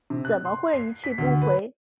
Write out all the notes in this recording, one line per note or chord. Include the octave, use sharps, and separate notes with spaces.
C3
F#6
C6
C7
B6
D2
B4